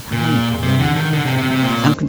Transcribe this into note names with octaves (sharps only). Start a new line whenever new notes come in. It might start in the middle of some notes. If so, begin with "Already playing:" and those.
A#2
C3
D3
D#3
D3
C3
C3
C3
A#2